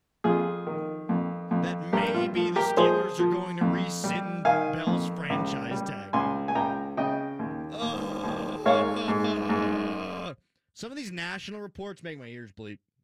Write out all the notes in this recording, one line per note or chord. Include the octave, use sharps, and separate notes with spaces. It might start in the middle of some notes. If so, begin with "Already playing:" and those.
F2 F4 G#4
D#3
F2
F2
G2 G4 A#4
F4
F3
G4 A#4
F3 G#4 C5
F3
F2
G3
D#3 F5 G#5
F2
C#2
G3
C#2 G#5 C6
G#5
C#2 G5 A#5
C#3 D#5 G5
D#2
D#2
D#2
G#2 C#5 F5
G#2
G#2